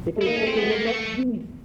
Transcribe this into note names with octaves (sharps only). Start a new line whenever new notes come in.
A3
E4
A#3 D#4
A3 C#4
C4
G#3 B3
A3
A#3
A3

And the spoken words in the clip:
it is that they will not use